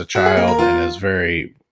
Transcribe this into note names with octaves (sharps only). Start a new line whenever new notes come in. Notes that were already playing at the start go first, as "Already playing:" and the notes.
F#4
G#4
A#3
A#4
F4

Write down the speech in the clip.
a child and is very